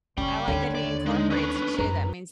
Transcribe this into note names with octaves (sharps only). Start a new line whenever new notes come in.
F#1 C#4 D5 G5
D#2 D3 C#5
D5
G#3 D#4
C#4 D4 B4
F#2 B4 A#5